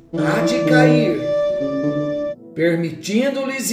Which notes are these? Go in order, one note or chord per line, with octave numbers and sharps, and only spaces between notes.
E3
D#3 D5
E3
D#3
D5
C#3 D5
D3